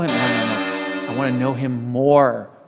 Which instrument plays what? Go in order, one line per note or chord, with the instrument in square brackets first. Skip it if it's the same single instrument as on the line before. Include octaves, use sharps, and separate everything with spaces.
[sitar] F#2 D4